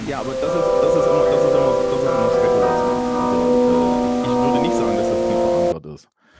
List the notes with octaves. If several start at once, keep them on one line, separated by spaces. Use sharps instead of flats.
C3
E3 G3
C3
E3 G3
C3
E3 G3
C3
E3 G3
B2
G3 B3 D#4
B2
G3 B3 D#4
B2
G3 B3 D#4
B2
G3 B3 D#4
A#2
F3 A3
A#2
F3 A3
A#2